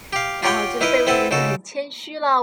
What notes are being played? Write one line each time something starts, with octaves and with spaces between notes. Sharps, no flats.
G4 F5
F4 G4 C#5 F#5 G5
D#4 E4 A#4 B4 D#5
C4 E4 A4 B4 F#5
C#3 D#4 F#4 A4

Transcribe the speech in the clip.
然后这个被问的人就很谦虚了。